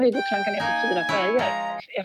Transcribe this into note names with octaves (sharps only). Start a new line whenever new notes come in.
G5
A#3 D#4 G#5
E4 B4 C#5
F3 G#3 F4 A#5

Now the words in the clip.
vi gå och klanka ner på fyra färger. Är